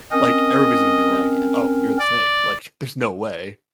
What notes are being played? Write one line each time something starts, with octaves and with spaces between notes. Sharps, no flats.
C4 C#4 A#4 D#5
D5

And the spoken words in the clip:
like everybody's gonna be Oh, like, yeah. "Oh, you're the snake." Like, there's no way